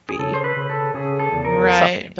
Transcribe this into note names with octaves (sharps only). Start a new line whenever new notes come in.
G#4
C#3 A4
C5
B4
C#3
A4
C#3 G#4
A4
E2
A#4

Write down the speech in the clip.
be. Right.